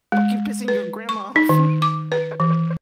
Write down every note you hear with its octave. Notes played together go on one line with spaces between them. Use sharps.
G#3
B4
C#6
D#4
D#3
D6
B4
E3